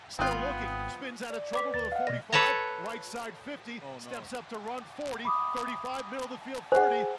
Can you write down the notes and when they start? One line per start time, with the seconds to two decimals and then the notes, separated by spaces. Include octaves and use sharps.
0.19 G#1 B3 C4 F4 G5 D#6 F#6
1.30 D5
1.53 B4 D5 D6 B6
1.74 D2 A6
1.92 D#5 F5 F#5 F6
2.07 B2 D5 A#6
2.32 A4 B4 C#5 A5 A#5
5.25 B5 D6 D#6
6.72 G#4 C5 F#5 G#5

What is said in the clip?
still looking, spins out of trouble to the 45, right side 50, oh, no. steps up to run 40, 35, middle of the field 30.